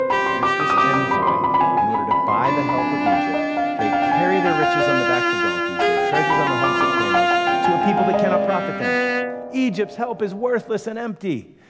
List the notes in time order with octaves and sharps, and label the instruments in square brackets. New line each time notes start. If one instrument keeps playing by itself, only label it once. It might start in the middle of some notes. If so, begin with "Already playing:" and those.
Already playing: [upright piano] B4 C5
[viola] G4 [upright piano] B5
[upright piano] C6
[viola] G4 [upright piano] D6
[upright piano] D#6
D#6
[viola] G4 [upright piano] D6
[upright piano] D6
B5
C6
B5
B5
B5
G#5
G#5
B5
B5
C6
[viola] D4 [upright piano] B5
[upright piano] B5
G#5
F5
G5
D#5
F5
[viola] D4 [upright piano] G5
[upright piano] F5
G5
G#5
[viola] F4 [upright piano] G5
[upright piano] F5
D5
[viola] G#4 [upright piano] F5
[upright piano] G5
[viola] G4 [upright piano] G#5
[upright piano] B5
[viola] F4 [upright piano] C6
[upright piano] D6
D6
C6
F5
F5
G5
G#5
[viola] G#3 [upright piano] G5
[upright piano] F5
D#5
D5
[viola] G3
B3